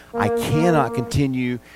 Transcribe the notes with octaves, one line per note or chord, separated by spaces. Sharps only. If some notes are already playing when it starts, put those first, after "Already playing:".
A#3
A#3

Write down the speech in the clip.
I cannot continue